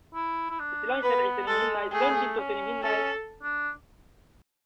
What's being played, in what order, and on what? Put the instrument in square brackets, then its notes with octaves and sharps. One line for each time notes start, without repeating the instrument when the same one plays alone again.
[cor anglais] E4
E4
D4
[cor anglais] B3 [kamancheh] B4
[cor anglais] G#3 [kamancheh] A4
[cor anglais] A3 [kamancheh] G#4
[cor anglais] B3
A3
C#4
[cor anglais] C#4 [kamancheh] A4
[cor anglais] D4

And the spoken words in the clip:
islan sharcihtanim hinay islandintohtanim hinay